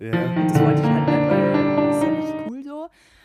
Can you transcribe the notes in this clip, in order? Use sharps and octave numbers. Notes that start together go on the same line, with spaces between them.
F3
D#3
D3
D#3
A#3
D4
G3
D4
D4
D#4